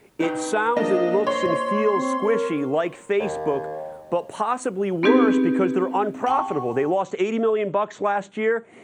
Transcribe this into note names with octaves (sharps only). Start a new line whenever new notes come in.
D#4 B4 G5
F3 A#3 D4 A#4 D#5 F5
C5 C#5 C6
C4
A#4
D#2
B3 C4 D#4 G4 G#4 B4
F#5 G5 A5 C#6